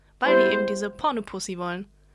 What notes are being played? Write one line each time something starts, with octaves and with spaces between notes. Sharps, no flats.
G3 B3 E4 C5